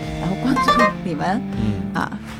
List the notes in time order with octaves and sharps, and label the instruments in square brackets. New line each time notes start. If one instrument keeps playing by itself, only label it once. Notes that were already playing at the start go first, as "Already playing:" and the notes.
Already playing: [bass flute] D#3
[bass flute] F3 [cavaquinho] C5
[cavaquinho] D5
C5 D#5
[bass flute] G3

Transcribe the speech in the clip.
然后关注你们，嗯啊，